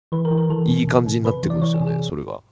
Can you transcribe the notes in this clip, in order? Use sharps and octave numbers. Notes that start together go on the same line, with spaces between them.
E3 B4
A#4
E3
A#4
E3 A4
C3
C3
C3
C3 B4
E3
D5
E3 C#5
G#4
C3
G#4